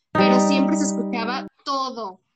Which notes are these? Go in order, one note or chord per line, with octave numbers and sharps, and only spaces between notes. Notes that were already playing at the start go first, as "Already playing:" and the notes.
G3 D#4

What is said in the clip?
pero siempre se escuchaba todo.